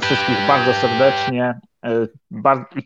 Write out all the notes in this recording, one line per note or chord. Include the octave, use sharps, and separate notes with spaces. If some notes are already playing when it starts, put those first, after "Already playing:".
G4 B4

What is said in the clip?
wszystkich bardzo serdecznie. Y,